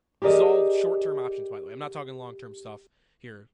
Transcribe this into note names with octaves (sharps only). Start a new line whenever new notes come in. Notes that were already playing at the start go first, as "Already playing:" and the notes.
G4 G#4 A#4 D5 D#5